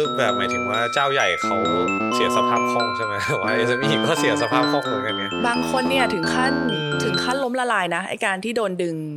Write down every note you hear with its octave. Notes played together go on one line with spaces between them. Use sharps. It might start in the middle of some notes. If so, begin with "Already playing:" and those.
B2 E6
E6
D7
E6
E6
C7
A2 E6
E2 E6
F2
G2 E7
A2
B2 C6
C6
D7
F6
F6
D7
A2
B2 G6
G6
A2
G7
D3 A5
A6
D3
F6
C3 E6
G2 G7
F2 E7
E2 A5
A5
E2
F2
F6
E2 G6
G6
G7
F2 F6
F6